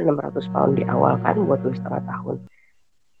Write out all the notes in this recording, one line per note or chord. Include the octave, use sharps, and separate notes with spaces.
A#2 F#3